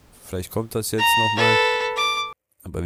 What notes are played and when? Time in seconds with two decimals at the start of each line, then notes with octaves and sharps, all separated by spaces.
0.98 A#5
1.37 A4 B4
1.96 D6